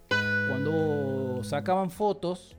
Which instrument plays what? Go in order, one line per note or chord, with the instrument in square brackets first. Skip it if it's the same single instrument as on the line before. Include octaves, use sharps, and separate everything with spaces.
[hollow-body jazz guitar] G#2 [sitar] B4